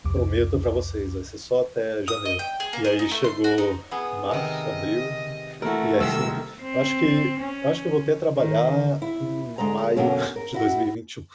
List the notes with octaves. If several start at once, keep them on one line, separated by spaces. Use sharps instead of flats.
C2 F2 D6
D#6
D#5
G5
G#4
A#3
G#4
D#4
A3
C6
F#4
D#4
B3 E4 G#4
C3 D#3 D#5
E3 A3 E4 F#4 A#4
C2 D#3 E6
C4
C#4
D#3
E4
D3 G#3 D#5 A#5
F#2 B2 D3 A#3 C#4
A#4
E4 F#4